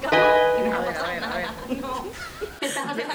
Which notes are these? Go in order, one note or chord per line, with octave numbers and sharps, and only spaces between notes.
B4 D#5 G#5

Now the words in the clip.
cama, que no A ha ver, a pasado ver, a nada, ver. no. La-